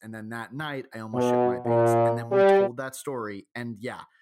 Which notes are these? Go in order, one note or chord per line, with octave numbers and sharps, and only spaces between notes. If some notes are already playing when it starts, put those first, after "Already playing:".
B2
A#2
G3